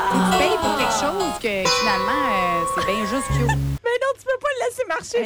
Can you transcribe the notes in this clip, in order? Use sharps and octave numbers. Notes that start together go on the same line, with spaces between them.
B1 C#6
F4 F#4 A4 A#4 D5 E5
G#3 A#3 C#4 D4
D#2 D#3 D4 E5
D#4 F4 G#4
C4 B4 C#6
C#2 C#3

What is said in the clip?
Et tu payes pour quelque chose que finalement euh, c'est bien juste cute. Mais non, tu peux pas le laisser marcher.